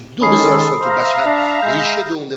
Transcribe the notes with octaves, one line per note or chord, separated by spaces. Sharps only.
D#3 G#3 C#4 A4 B5 D#6 C7
C5 E5 F5 A#5
D4
G#3 G6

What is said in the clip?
دو هزار سال تو بشر ریشه دونده